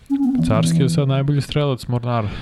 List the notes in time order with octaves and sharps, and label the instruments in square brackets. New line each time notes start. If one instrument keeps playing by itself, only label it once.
[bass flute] C#4
B3
E3
E3